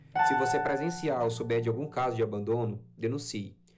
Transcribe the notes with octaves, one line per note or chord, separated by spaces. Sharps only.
F#5 A5